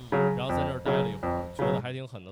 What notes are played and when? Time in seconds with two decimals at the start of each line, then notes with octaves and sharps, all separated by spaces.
0.12 C#3 F#3
0.49 F2
0.86 C#3 F#3
1.23 F2
1.59 C#3 F#3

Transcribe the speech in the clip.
然后在那儿待了一会儿，觉得还挺狠的。